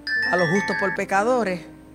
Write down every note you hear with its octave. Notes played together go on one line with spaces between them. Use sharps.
G6 A6
A5 A#6
D6 B6
A5 C#7
G6 G#6